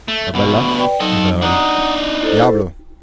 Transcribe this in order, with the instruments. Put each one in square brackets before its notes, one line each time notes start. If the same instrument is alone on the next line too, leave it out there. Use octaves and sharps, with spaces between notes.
[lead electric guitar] A3
D2 B2
[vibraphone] B4 D5 G5
[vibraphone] F#3 D#4 [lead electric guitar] A4 D#5
[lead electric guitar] D4 D#4 [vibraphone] F#5 A#5 D#6
[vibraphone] E4 A4 C5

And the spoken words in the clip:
es verdad. Diablo.